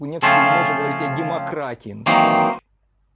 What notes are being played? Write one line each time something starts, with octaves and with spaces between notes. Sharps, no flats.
C#3 F3 A3 C4 C#4 F4
D#3 E3 F#3 A#3 C4 D#4